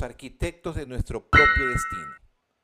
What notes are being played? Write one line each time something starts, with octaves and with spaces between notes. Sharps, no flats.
E6 F#6 A#6 C7